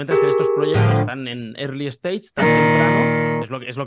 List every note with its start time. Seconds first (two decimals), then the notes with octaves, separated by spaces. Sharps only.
0.11 G4 G#4 A#4
0.74 A2 D3 F3
2.38 A#2 D#3